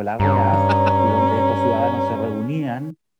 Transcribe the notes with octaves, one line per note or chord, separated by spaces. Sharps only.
G2 C#4 A#5